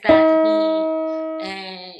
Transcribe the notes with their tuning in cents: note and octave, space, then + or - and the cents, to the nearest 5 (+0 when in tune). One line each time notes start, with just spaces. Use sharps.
D#4 +40